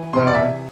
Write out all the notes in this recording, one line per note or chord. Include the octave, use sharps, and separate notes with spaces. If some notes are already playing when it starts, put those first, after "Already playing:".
Already playing: E3
C3 C6
D5
E5